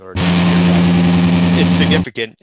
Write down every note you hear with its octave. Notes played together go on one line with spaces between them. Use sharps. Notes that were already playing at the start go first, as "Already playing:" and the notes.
F#2 F3